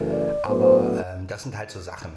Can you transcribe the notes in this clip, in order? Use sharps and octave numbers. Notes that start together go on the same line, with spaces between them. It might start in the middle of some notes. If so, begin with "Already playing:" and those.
Already playing: F#2 C#3 E3 A3
D5
A2 F#3 B3 D4 C5